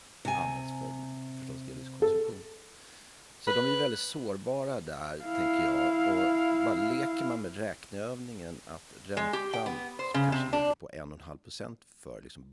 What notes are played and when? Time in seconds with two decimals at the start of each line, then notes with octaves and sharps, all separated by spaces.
0.25 C3 G#5
2.02 A4
3.47 B4
5.25 E4 F5
9.17 G#3
9.33 G4
9.54 G5
9.66 B3
9.99 C5
10.14 C#3
10.32 C3
10.53 D4